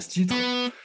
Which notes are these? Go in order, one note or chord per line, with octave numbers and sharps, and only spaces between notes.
B3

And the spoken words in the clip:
ce titre,